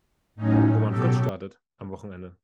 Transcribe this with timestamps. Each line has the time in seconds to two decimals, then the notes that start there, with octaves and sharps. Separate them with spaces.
0.36 A2 F#3 C#4 D#4
0.88 B2 F#3 G4 A4